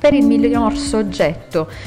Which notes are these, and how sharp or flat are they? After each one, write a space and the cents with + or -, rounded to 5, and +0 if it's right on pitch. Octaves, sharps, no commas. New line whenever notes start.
C#4 +40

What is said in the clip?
per il miglior soggetto